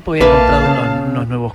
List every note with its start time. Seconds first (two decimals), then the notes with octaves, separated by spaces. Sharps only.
0.20 A#1 A#3 B4 E5 F5 A5
0.65 C#3